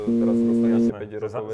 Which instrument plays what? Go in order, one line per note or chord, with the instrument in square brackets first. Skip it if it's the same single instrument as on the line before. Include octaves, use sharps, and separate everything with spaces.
[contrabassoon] A#2